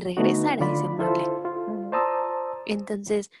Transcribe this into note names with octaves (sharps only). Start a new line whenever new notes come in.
D3 A3 B3 D#4 F#4
D3 F4 D5 B5
E4 F4 A4 C5
F4
C5 D5 A5 A#5 D#6 E6